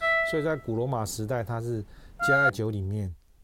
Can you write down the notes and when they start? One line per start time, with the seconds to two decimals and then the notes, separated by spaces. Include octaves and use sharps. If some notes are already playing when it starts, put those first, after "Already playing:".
Already playing: E5
2.21 F5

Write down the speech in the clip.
所以在古罗马时代，它是加在酒里面